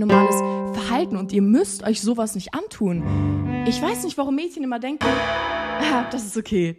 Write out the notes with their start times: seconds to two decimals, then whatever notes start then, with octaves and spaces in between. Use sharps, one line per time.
0.09 G3 C5
2.97 D2 G2
3.49 B3
5.01 A1 D2 A#4 B4